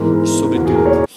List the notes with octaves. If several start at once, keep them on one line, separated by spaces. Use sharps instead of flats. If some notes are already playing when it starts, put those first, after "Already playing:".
Already playing: G#2 E3 G#3 B3 A#4
E2 B2 A#3 F#4
G#4
A#4
C#5